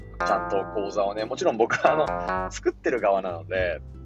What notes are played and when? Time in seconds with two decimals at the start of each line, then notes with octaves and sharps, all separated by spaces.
0.20 F2 F3
1.87 D#2 D#3
2.07 F2 F3
2.28 F#2 F#3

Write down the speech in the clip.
ちゃんと講座をね、もちろん僕はあの、作ってる側なので、